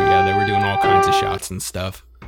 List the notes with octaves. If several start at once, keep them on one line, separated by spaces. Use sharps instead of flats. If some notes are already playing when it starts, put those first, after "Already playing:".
Already playing: G4 G5
G4